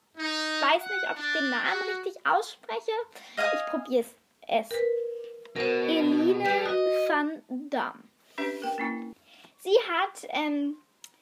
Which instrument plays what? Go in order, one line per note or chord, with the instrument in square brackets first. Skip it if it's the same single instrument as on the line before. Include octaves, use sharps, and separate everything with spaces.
[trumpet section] D#4
F#5
D4
F#4
[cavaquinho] D#5 F5 G#5 D#6
[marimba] A#4 B4
[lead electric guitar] B2 [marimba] A#4 C5
[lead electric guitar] G3 [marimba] B4 G6
[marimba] F#4 [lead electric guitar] D#5
[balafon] C#4 D4 G4 B4 E5
A#4 G5
A#3 C#4 E4